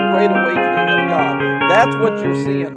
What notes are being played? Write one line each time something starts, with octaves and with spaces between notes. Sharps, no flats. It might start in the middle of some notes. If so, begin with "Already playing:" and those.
Already playing: G3 F4 G#4
D#4
C4 G4
C4 F4 G#4
F3 G#4 C5
G#4 C5
C#4 G4
F4
C#3 G4 A#4
C#3 G#4 C5
C#3 A#4 C#5
C#3
G#3
C#3
C#3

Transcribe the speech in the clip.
great awakening of God. That's what you're seeing